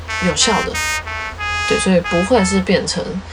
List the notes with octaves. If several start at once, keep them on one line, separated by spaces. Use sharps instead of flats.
A3
C4
D#4
A3
G#4
G#4
A4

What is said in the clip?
有效的，对，所以不会是变成